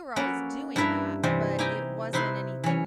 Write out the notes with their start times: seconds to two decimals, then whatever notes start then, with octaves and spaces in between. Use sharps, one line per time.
0.16 A#3 C#4 F#4 A4 B4
0.76 G2 E4 A#4 B4 E5 F5
1.23 C3 E3 G3 C5 D#5
1.59 D#4 E4 G4 G5 G#5 A#5
2.13 C3 D#4 E4 B4 C6
2.64 E3 C#4